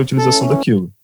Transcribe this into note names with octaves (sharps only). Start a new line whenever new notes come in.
E3 A3 C#4 A4